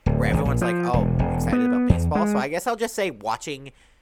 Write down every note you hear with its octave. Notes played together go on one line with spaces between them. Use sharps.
D1
G#1
A#1
F3
E1
E1
B3
E2
G#3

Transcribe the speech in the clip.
where everyone's like, "Oh, excited about baseball." So I guess I'll just say watching